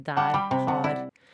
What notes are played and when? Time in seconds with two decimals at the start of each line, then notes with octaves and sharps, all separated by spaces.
0.17 G3 F#5 A5
0.33 G3 G5 B5
0.51 C3 G5 B5
0.67 C3 F#5 A5
0.84 E4 D5 F#5